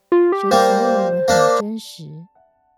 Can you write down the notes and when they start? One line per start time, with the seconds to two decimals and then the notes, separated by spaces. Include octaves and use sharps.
0.12 F4
0.32 G4
0.51 G3 A#3 C5
1.28 A#3 D4